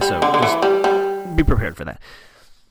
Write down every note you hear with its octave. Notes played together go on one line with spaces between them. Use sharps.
G3
D3
D3
E3
G3
G3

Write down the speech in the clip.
So just be prepared for that.